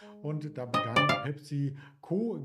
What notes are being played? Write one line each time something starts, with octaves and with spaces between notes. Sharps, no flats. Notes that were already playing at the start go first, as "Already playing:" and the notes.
Already playing: G#3
D#5
D5
F5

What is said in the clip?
und da begann Pepsi Co.